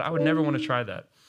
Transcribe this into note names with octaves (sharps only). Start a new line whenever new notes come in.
B4
D5
D#4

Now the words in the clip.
I would never want to try that.